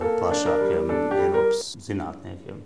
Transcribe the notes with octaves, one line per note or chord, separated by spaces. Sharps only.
A#3 A4
D4
A#4
G3
D4 A4
G4
G3
A#4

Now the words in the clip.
plašākiem Eiropas zinātniekiem.